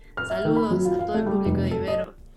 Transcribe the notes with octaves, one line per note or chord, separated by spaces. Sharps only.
F6
E5
D#3
B5
F#3
F4
F5
A3
G3
F1
A4
D#5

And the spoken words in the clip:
saludos a todo el público de Ibero.